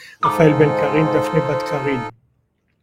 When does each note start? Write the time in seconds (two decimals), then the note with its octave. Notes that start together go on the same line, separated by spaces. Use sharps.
0.23 G#2 D#4 F4 A4 C5 A#5 D6